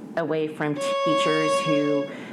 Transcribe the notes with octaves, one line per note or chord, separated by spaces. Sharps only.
C#5